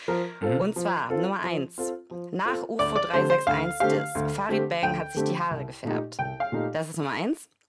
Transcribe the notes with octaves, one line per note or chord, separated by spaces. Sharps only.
F3 A#4
C4 F4 A4
F3
C4 F4 A4
F3
C4 F4 A4
F3
C4 F4 A4
D2 D5
D5
D3 A3 C4 G4 C5
C5
D2 F5
D3 A3 C4 G4 F5
D2
D3 A3 C4 G4
D2 G5
D3 A3 C4 G4
C2
A#2 A3 D#4 G4
C2 G5
F5
A#2 A3 D#4 G4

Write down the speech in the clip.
Mhm. Und zwar Nummer eins. Nach UFO 361 Dis. Farid Bang hat sich die Haare gefärbt. Das ist Nummer eins.